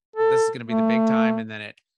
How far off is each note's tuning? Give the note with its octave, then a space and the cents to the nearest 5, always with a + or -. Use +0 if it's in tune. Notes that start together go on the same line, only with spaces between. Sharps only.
A4 +20
A3 +25